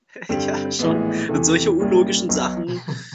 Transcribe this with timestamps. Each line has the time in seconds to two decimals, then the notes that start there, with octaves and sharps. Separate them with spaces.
0.29 G2 D3 G3 C4
0.79 A#1 A2 E3 G#3 B3
1.28 E2 C3 E3 A3
1.79 C2 A#2 G3 A#3 C#4
2.29 B1 B2 F#3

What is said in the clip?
ja, schon. Und solche unlogischen Sachen.